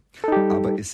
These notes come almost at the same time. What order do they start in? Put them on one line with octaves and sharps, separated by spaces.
A4 D#4 G4 G3